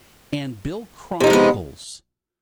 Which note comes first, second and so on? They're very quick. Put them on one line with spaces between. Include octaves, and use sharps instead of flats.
C3 D#4 F3 G#3 B3